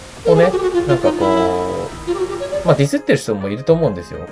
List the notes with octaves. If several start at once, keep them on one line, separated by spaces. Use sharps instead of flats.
A#4
A4
G#4
G4
F#4
G4
F#4
F4
F4
D#4
E4
F4
G4
F#4
G4
C#5
D5
D#5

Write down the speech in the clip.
をね、なんかこう、まあディスってる人もいると思うんですよ。